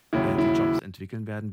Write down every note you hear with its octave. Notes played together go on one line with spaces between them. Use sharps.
D#2 C#3 F#3 E4
E4